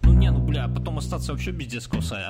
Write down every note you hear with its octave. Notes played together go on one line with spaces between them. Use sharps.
B1
E2